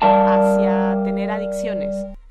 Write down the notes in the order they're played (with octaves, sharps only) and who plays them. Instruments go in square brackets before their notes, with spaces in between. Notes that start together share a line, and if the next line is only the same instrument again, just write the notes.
[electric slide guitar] G3 A#4 D5 F5 A5